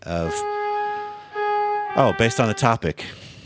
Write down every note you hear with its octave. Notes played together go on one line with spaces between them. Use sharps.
G#4
G#4
G4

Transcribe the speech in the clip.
of oh, based on the topic